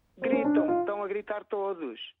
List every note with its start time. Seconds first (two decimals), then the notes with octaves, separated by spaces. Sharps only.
0.22 C4
0.32 C#4
0.45 D4
0.57 D#4
0.68 F4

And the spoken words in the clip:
gritam, estão a gritar todos.